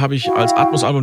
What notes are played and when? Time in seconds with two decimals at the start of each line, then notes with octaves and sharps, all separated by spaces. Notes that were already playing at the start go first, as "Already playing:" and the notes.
0.24 E4 F#4 F5 G5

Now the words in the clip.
habe ich als Atmos-Album